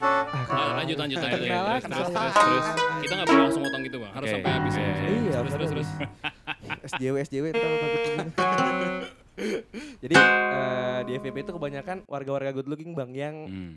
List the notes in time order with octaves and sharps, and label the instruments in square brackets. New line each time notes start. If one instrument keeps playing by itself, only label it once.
[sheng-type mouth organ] C#4 D4 F#4 A4 F#5 A5
D5
E4 F#4 C#5 D5
[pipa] G#3 D#4
[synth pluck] B4
G6 C#7
C#4 E4 A#4
G#6
[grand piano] G#1 G2 F#4 G5
[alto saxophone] A#3
[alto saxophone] F#3 [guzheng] F#4 G#5
[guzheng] C4
[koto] G#3 F#4 C5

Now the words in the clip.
Ah, Ah, lanjut lanjut lanjut. Kenal ya. lagi, Terus kenal terus terus. Lagi. Kita nggak boleh langsung motong gitu bang. Harus Oke. sampai habis ya. Iya, Harus iya. habis. Terus terus terus. SJW SJW ntar takut juga. Jadi eh, di FYP itu kebanyakan warga-warga good looking bang yang Hmm.